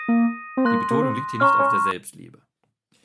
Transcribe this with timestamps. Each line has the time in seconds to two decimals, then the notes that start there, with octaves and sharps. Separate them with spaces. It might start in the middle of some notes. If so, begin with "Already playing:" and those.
Already playing: D#6 A#6 D#7
0.08 A#3
0.57 C4
0.65 A#3 C6 F#6 A#6
0.91 A#3
1.02 C4
1.40 C#4 A#5 C#6 F6
1.59 C#4